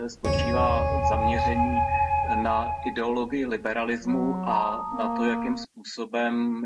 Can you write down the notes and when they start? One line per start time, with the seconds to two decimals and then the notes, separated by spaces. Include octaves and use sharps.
0.25 E1 D2 C#3 C#5 G#5
3.99 F#3
4.49 A5 A#5 D#6
4.87 A#3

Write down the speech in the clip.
spočívá v zaměření na ideologii liberalismu a na to, jakým způsobem